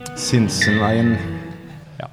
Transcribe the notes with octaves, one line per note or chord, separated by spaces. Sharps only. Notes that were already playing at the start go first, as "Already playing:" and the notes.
Already playing: B3
D#3
F#2
A3 A6
F#2
E3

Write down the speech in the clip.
Sinsenveien Ja.